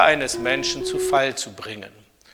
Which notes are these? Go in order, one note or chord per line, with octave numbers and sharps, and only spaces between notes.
F4
F#4
F#4